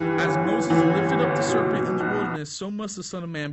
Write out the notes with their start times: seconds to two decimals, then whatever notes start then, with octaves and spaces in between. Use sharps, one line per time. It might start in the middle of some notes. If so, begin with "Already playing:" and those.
Already playing: G2 E3
0.19 G1
0.45 E3
0.70 G1 E3
0.96 G2
1.23 G1
1.48 B2
1.74 B2
2.00 B1